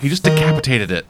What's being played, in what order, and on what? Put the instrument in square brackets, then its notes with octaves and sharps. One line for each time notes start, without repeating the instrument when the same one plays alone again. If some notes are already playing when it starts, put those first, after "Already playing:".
[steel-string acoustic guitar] D#3 A#4 D#5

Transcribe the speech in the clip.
He just decapitated it.